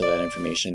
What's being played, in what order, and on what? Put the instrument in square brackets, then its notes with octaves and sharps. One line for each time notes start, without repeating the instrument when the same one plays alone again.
[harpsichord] D5